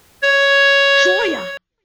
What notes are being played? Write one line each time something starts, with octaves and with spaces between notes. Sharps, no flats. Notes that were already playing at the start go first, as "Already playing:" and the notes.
C#5